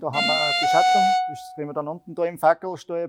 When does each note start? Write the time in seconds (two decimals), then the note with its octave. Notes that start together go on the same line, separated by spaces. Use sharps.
0.15 F5
0.63 F#5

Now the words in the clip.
Da haben wir eine Beschattung. Das kriegen wir dann unten da im Fackelstall.